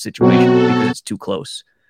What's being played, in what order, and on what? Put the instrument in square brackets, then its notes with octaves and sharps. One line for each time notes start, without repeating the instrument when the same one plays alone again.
[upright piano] B2 F#3 C4 [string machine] F#4
[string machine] A4